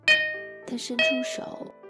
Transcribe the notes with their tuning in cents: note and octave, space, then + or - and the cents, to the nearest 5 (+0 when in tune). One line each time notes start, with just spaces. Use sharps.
D#5 -15
D#5 +45